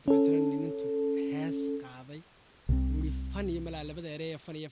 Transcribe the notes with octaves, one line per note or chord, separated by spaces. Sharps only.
C#4 A4
C2 C3